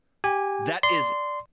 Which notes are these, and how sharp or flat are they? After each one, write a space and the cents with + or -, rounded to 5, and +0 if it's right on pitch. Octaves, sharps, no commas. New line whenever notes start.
G4 +0 G#5 -20
D5 +0 C6 -15